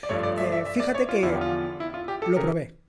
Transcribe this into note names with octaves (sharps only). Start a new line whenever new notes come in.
D5
G2 F3 A3 D4 C#5
D5
E5
E5
E5
D5
C#5
F4
E2 D3 F3 E4
G4
F4
E4
F4
G4
A4
C#3 A#4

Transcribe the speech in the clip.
Eh, fíjate que lo probé.